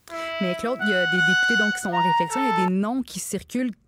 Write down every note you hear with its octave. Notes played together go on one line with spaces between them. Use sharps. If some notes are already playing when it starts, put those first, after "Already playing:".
E4
F#5
F#5
A#5
A4